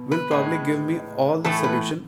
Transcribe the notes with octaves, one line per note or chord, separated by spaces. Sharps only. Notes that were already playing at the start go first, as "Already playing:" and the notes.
Already playing: B2
B4
A2 G#3
A2 E3 A3 A4
B4